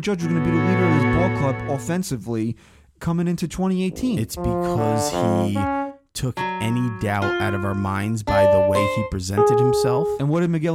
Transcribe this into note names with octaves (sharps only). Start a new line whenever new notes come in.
A2 A3 B3 F#4 A4 C#5
G#1
F3
D3
F2
C#4
F#3
F4
D4
C5
G#4